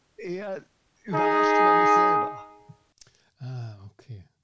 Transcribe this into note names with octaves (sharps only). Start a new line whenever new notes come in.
D#4 G#4